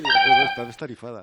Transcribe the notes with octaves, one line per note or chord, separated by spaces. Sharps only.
A#5
G6
G5